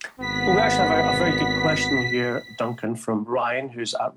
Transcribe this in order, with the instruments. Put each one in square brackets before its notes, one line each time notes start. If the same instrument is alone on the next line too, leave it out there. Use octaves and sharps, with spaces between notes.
[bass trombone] G#1 [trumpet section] B3 [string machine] B6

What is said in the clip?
Well, we actually have a, a very good question here, Duncan, from Ryan, who's at